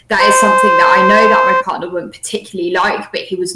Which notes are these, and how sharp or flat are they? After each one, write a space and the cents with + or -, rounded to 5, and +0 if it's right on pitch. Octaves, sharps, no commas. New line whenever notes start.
C5 -10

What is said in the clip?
That is something that I know that my partner wouldn't particularly like, but he was